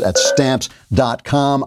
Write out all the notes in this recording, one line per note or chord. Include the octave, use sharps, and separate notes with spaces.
C5
C#5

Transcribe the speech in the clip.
at stamps.com.